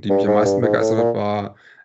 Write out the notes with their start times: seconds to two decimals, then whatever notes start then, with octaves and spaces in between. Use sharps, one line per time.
0.10 G2
0.28 G#2
0.45 G2
0.63 G#2
0.80 A2
0.98 A#2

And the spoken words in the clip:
die mich am meisten begeistert hat, war